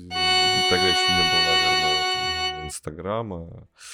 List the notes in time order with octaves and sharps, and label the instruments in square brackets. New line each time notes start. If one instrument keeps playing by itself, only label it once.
[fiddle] F#4 F#6